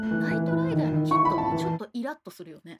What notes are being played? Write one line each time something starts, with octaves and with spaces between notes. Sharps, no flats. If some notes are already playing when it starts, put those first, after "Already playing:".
Already playing: A3 F#6
E3
E3
E4
D#3
D#3
E4 C#6
B5
E4
A5
E3